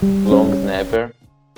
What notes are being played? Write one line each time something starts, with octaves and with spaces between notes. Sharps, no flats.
G3
C#4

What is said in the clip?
long snapper